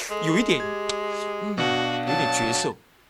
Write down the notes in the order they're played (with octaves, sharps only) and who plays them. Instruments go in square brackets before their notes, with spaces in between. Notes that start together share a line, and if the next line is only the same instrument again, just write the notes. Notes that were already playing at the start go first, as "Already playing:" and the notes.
[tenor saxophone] G#3 [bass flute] A4
[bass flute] G4 [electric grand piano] G#6
[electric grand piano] B2 D4 [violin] F#4 [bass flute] F5
[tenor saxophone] F#3 [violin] A5